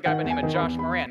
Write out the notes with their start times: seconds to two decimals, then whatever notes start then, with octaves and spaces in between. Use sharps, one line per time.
0.06 D#3 F#5
0.24 E2
0.30 G#5
0.43 D#3
0.54 B5
0.61 E2
0.79 E2 B5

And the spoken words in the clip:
guy by the name of Josh Moran.